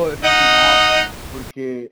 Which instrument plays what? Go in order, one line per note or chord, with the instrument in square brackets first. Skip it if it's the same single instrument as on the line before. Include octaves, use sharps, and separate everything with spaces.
[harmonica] D#4 D#5 F#5